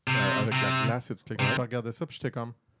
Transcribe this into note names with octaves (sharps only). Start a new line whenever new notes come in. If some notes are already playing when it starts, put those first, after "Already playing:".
C3
C3
C3